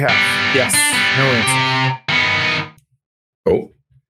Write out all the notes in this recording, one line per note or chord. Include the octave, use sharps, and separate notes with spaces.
G3 B3
D4
G3 B3
C3 G4
D#3 B3